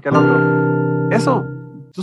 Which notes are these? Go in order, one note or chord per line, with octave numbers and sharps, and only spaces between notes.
C3 E3 D4 A#4 A5 F6